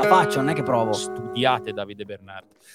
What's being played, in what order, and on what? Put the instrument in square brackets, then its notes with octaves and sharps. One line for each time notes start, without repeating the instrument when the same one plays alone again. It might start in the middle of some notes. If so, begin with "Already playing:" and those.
[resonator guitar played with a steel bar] G#3 [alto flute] F#4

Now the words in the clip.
la faccio, non è che provo. Studiate Davide Bernardi.